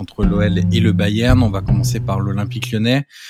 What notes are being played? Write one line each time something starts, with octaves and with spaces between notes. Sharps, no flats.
G2 F3
G2 E4
B2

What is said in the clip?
entre l'OL et le Bayern, on va commencer par l'Olympique lyonnais.